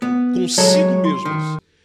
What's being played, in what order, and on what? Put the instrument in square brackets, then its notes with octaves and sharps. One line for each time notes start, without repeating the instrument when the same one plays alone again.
[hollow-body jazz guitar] B3
[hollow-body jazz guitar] F#3 G#3 A4 [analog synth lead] C#5
[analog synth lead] C6
[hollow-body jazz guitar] D#3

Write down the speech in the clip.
consigo mesmas